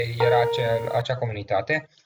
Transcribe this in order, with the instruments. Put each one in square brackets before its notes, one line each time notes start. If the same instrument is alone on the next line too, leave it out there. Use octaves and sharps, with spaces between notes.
[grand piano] A#4